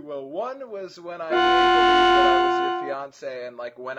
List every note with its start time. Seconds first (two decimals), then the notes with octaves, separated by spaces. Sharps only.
1.31 F4 F#5